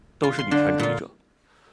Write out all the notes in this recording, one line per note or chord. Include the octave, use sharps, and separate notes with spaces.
F4
C6
D3 D4
A#2 F4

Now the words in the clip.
都是女权主义者。